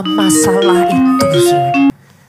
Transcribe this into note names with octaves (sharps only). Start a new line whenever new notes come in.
D#4
D#4
A#4
F4
F5
C4
D#6
C#5
F4
F5
C#4